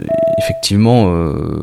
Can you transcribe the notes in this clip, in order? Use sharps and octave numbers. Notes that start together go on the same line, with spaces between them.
E5